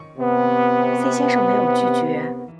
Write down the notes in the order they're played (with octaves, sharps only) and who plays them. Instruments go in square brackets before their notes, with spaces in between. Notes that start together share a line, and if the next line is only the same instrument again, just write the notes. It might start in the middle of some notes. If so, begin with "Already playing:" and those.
[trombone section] C3 B3